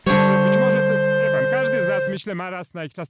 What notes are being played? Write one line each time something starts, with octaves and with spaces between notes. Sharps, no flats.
D3 G3 C5 C#5